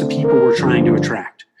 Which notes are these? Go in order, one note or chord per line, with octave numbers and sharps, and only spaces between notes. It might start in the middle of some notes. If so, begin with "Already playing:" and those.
Already playing: D3 A3 C4
A#4
G2 D3 F3